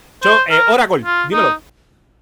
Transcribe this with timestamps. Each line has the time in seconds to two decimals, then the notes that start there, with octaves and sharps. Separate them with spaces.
0.23 C5
0.51 A#4
1.05 F4
1.33 D#4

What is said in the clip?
Cho, eh, Oracle, dímelo.